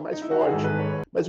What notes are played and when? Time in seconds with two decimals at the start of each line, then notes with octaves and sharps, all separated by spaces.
0.13 D#4
0.22 E4
0.31 F#4
0.41 G#4
0.50 G#2 D#3 A4
0.64 B4
0.79 C#5